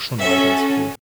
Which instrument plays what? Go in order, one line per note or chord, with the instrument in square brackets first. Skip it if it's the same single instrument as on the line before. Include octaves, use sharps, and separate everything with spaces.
[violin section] C#4 F#4 A4 E5